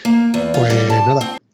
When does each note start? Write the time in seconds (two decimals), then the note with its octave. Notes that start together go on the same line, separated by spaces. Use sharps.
0.05 A#3
0.34 E2
0.54 F4
0.70 G3
0.90 A5
1.21 C4